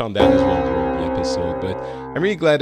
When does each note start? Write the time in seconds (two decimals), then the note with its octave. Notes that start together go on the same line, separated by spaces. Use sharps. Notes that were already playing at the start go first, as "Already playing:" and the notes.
0.20 C2 C4 C#4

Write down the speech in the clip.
on that as well during the episode. But I'm really glad